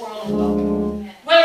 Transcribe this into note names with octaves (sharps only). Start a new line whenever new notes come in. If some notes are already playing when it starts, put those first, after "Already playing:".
D2 D3 F3 G#3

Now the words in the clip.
world alone. Whether